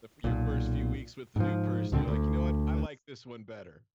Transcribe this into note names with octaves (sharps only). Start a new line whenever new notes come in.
B1 A#2
G#2 F3
C#2 B2 D3 C4
D2